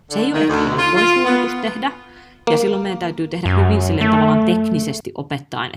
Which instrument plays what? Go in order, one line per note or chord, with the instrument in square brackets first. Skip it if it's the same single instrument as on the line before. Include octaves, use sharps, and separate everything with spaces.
[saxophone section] D3
D#3
D2
F4
F4
B3
[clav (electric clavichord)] A#3
[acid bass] F#2
A3